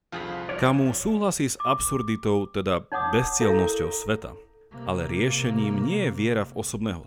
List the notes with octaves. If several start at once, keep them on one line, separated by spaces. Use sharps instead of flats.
C2 F2 F3 F4 G#4 B5
C#5 D5
D6
D#4 C#5 F#5 D6 D#6
E4 A4 A#4 C#5 F5 A#5
C3 A#3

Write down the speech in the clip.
Kamu súhlasí s absurditou, teda bezcielnosťou sveta, ale riešením nie je viera v osobného